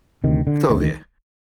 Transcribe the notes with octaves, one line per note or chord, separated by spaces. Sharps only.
D2 C3 D#3
D3
D2 C3 D#3
D#3